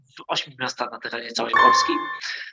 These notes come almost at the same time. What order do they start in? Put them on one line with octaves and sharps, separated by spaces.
C#6 A6 C6